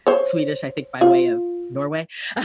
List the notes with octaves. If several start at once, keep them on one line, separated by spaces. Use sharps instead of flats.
C5 C#5
F4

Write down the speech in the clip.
Swedish, I think by way of Norway.